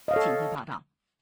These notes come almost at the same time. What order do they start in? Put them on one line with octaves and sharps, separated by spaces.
D#5 F5 C#5 A4